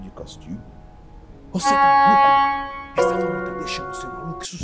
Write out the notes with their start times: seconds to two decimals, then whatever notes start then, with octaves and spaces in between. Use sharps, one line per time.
1.64 G#5 C#6
2.98 F#3 F4 F#4 B4 C#5